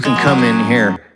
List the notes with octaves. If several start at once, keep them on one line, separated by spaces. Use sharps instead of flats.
G#3
F#3
F#3
C#4